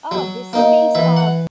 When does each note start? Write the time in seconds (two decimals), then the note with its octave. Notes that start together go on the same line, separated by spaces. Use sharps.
0.11 F#3
0.53 A#3 D#4
0.95 E3 E5
1.17 F#5